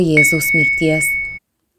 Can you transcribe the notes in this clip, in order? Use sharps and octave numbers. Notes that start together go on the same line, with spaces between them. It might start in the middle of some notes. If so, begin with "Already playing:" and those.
C#7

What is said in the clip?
Jėzaus mirties.